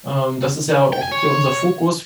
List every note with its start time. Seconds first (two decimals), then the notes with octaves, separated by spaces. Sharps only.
0.93 G5
1.02 G#5
1.11 C#5